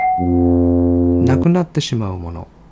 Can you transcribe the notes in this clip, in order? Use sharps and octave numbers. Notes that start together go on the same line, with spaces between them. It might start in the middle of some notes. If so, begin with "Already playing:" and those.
Already playing: F#5
F2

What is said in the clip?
なくなってしまうもの